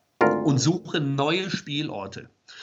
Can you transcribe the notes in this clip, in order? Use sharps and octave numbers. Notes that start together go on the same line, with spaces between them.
G#1 D2 F4 A#4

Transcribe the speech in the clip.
und suche neue Spielorte.